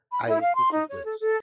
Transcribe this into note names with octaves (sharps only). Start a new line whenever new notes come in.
B5
E4
F5
C6
D#4
C#5
A4
A4